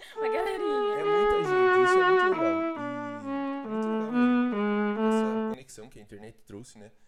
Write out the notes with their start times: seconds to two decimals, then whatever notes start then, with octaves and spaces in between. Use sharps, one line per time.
0.17 A4
0.60 G#4
1.04 G#4
1.48 F#4
2.35 E4
2.80 D4
3.24 C#4
3.68 A3
4.12 B3
4.56 G#3
5.00 A3